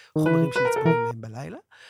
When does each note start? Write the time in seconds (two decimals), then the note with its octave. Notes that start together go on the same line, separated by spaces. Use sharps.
0.16 D#3
0.26 E3 B4
0.56 B4
0.65 A#4
0.76 A4
0.85 E3 A#4